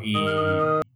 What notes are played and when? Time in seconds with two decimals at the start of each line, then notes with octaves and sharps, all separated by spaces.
0.14 D#3 D#6
0.26 F6
0.37 D#6
0.47 F6
0.59 D#6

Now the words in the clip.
Y